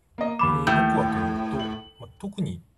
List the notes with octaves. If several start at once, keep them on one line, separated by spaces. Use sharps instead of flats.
A#3 D#5
D#2 B5 D6 E7
A2 G6
F#7